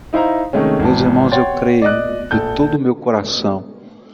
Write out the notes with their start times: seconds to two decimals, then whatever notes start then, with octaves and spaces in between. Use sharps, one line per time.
0.13 D#4 E4 C5 F5 A#5
0.53 C3 D#3 G#3 A3 C#4
0.80 G#1 C3 E3 A5
1.32 C#5 F#5 G5 C6 A6
1.82 D5 D#5 F#6
2.31 A#1 A4 G6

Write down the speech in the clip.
Meus irmãos, eu creio de todo o meu coração